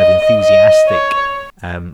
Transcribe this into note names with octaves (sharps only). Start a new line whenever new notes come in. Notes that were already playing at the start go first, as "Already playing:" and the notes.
Already playing: D#5
D#5
C#5